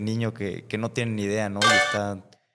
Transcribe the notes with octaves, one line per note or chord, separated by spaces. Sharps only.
C5 D5 F#5 D6